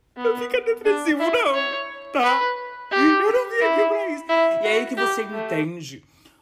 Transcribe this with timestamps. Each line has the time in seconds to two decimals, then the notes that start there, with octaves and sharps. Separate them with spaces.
0.17 B3
0.85 D4
1.20 E4
1.54 C#5
2.23 B4
2.91 G4
3.60 E4
4.29 E4
4.64 F#4
4.98 G4
5.33 A3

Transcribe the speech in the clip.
pra ficar depressivo, não. Tá? Eu não vim aqui pra isso. E aí que você entende